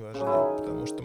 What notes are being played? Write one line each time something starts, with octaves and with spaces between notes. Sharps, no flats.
C#3
F#3
E4
D#3